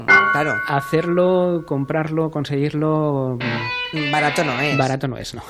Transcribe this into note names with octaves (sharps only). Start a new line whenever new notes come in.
C#6 F6 F#6 C7
D2
B4
D4
E2
E5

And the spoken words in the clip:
Mm. Claro. Hacerlo, comprarlo, conseguirlo... mm, Barato no es. Barato no es, ¿no?